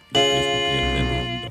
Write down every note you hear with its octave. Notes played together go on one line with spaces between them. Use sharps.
C#3 F4 F#7
B1